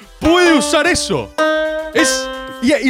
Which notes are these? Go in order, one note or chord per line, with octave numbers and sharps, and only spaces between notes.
G#3
D4
D#4
C4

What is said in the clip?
puede usar eso? Es. Y,